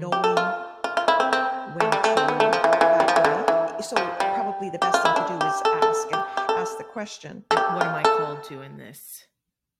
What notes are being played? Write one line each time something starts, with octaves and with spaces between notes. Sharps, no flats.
G4
A4
F4
F4
F4
E4
C4
C4
A3
G3
A3
C4
B3
A3
F3
E3
F3
E3
G3
F3
E3
D3
E3
F3
G3
G4
F4
E4
D4
G4
A4
A4
G4
G4
A4
A4
G4
F4
A4